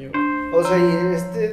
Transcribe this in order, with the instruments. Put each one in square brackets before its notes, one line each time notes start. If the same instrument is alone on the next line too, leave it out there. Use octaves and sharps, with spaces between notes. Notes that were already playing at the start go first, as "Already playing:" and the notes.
[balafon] D4 [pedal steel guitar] C5
[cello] F3 [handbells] C#5 A#5 E6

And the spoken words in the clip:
yo. O sea, y este